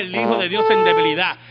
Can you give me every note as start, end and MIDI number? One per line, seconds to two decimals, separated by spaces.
0.13 0.38 46
0.55 1.12 69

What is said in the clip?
el Hijo de Dios en debilidad,